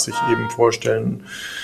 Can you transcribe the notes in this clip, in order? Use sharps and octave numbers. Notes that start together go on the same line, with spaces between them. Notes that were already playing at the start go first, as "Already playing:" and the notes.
A#3 D#4 A#4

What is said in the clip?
sich eben vorstellen,